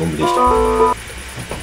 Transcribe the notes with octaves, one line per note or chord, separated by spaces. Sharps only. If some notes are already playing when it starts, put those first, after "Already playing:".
F4 B4 D5
B3 C#5
A4
D5
A4 B4 D5